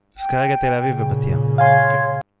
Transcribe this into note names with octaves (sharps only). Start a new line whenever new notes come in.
G5
A#2 C#3
C#5 F5 G#5 C6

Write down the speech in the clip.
אז כרגע תל אביב ובת ים. כן.